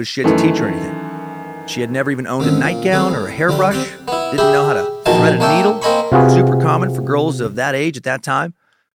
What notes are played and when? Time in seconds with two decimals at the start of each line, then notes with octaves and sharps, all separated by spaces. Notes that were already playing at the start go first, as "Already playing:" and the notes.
0.24 F#2 D#3 E3 A3
2.40 D3 D#3 C4 C#4
2.64 A#2
2.92 G3 A3 B3 C4 G#4
3.11 A2
3.48 D3 E3 F#3 G3 A3 C6
3.71 C4 G4 D5 F#5
4.08 B3 E4
4.38 G4 G#4 E5 B5
5.06 A#1 B2 D#3 E3 G#5 A5
5.40 A#3 D4 C#5 D5 E5 G5
5.82 A#3 C4 D#5 G#5 B5 C#6
6.12 C3 F4 F#4 G#4 B4